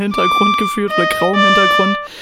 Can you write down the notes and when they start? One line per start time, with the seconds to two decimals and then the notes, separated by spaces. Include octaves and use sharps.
0.13 D6
0.90 D#5
1.35 D5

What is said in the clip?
Hintergrund geführt oder grauem Hintergrund